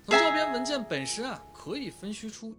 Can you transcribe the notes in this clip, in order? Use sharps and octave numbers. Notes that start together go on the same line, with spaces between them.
G#4 E5 G#5 A#5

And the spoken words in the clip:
从照片文件本身啊，可以分析出。